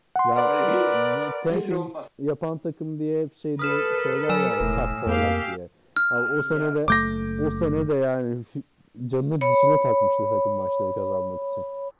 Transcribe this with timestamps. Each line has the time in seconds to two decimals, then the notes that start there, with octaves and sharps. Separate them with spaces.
0.16 F#5 C6
0.37 A#4 B4 D5
3.59 A4 B4 D#6 F6 E7
3.92 A#4
4.29 F#3 G#5 E6 E7
4.60 E1 A2
5.06 F2 A#3 G4 F5
5.96 F6
6.88 F#1 A3 D6 G6 A#6
9.41 C#5 B5